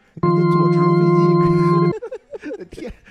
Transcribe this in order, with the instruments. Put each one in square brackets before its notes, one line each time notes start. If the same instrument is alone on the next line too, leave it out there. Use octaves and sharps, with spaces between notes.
[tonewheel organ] D#3 F3 F4 C6